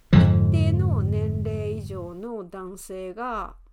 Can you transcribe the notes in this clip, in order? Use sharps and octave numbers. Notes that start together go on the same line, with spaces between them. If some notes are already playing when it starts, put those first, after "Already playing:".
F2 G#2 D3 F3